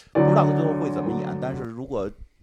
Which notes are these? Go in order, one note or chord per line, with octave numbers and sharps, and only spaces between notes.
D2 D3 F#3 D5
D2 D3 F#3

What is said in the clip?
不知道他最后会怎么演，但是如果